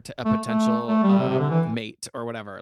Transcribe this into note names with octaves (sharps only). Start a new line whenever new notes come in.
A3
A3
A3
G3
C3
C3
D3
E3